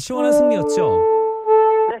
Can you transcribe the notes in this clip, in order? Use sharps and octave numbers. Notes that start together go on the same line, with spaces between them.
D4
A4
A4